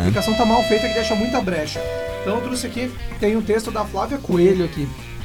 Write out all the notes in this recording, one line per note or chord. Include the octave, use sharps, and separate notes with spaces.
E5
B4 D5 E5
F3